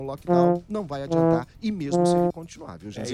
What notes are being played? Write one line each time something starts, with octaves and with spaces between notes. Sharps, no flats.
F3
E3
F3